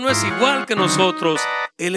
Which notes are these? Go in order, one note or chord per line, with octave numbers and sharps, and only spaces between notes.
G#2 E4 F4 A#5 C6 D6
G#3 F4 C#5 F#5
D3 D#3 F#3 C4 C#4 D#4
D#4
B4 D5 D#5 F#5 A5 A#5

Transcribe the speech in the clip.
no es igual que nosotros, Él